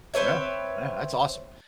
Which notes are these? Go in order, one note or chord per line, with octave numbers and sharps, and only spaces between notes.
C4 B4 C#5 E5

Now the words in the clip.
Yeah, yeah, that's awesome.